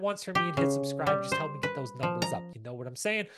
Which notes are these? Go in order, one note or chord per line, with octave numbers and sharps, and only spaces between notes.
G4
C#3
G3
C5
B4
F3
A#5